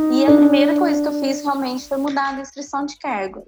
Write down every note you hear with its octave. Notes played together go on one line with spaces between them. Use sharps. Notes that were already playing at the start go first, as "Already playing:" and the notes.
Already playing: D#4
D4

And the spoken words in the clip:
E a primeira coisa que eu fiz realmente foi mudar a descrição de cargo.